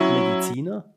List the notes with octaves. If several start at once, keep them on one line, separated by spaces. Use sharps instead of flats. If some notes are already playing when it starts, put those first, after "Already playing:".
Already playing: F#3 C#4 E4